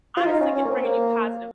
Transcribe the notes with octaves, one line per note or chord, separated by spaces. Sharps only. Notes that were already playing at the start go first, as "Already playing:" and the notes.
F4
D#4
C#4
C#4
A#3
C4
A#3